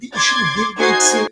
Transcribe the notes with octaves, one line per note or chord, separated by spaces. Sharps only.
C6 D6 G#6 A6
D#4 F#4 C5 G#5 G#6 C7